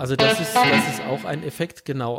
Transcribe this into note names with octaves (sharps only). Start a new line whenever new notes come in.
A3
B3
C#3
A2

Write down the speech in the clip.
also das ist, das ist auch ein Effekt, genau.